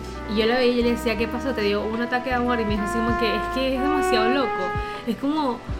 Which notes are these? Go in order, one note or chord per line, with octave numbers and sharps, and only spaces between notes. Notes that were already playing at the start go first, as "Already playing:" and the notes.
D4
D#4
D#4
E4
E4
F4
F#4
G#4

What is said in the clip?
y yo la veía y le decía, ¿qué pasó? Te dio un ataque de amor y me dijo así como que es que es demasiado loco. Es como